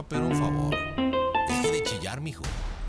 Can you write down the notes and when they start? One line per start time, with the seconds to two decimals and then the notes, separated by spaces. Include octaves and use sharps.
0.14 B2
0.31 D3
0.72 D#5
0.98 C4
1.13 C5
1.35 A5
1.49 B3
1.64 A4
1.86 B4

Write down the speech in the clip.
a pedir un favor. Deje de chillar, mijo.